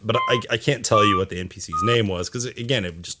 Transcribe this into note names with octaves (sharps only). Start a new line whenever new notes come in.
C6
D6
D#6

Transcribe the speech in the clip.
But i, I can't tell you what the npc's name was because again it just